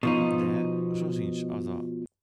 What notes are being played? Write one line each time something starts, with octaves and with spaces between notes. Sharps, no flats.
B2 F3 D#4